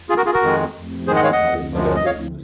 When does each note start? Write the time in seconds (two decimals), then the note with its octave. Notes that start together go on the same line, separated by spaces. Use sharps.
0.09 F4 G#4
0.17 F#4 A#4
0.25 F4 G#4
0.33 F#4 A#4
0.42 F2 D#3 G#3
1.07 G#2 D#3 G#3 G#4 C5
1.16 D#5 F#5
1.24 C#5 F5
1.32 D#5 F#5
1.73 F#2 F3 G#3
1.96 D#5
2.06 C#5 F5